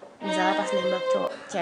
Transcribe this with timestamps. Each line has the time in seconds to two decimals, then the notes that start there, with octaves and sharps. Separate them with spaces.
0.24 D#4
0.66 C5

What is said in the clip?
misalnya pas nembak cowok